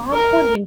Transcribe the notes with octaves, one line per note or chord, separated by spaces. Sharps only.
A#4